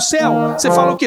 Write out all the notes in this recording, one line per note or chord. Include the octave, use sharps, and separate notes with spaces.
D#3 A#3
G1 F3